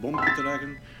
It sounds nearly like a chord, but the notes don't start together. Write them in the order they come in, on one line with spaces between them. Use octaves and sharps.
C6 E6 B6 A6